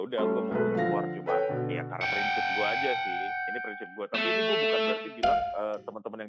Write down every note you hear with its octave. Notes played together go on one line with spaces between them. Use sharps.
G3 A3 C#4 A4 C6
B1 G#3 A3 A4 B4
D3 F3 F5 A#6
A4 B4 C#5 G5
B2 D3
F#5 G5
A3 A4
F5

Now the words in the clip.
udah gue memutuskan keluar cuma ya karena prinsip gue aja sih. Ini prinsip gue tapi ini gue bukan berarti bilang uh, teman-teman